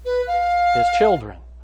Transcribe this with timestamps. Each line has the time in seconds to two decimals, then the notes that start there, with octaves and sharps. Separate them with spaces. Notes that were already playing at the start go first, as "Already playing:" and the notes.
0.05 B4
0.27 F5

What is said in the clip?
His children.